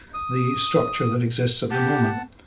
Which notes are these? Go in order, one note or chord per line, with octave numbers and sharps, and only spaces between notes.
D#6
G4 F#5 A5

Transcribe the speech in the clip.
the structure that exists at the moment.